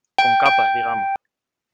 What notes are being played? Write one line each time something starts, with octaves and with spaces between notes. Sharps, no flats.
G5
G5